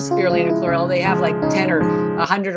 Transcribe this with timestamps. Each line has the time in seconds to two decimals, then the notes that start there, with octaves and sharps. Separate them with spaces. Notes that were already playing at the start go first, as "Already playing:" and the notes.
Already playing: C#3
0.11 F4
0.30 F3 G#3 F4
0.50 E4
0.67 C#3
1.05 F3 G#3
1.42 C#3 D#4
1.81 F3 G#3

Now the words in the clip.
spirulina chlorella, they have like 10 or 100